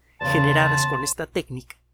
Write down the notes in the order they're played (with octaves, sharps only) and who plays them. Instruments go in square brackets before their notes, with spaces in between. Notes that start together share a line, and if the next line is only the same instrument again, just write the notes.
[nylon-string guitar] E2 C#3 [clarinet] A5 [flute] C6